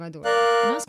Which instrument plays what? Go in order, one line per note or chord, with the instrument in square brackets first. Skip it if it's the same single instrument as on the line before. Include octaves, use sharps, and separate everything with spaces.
[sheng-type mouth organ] A#4 D5 F5 F#6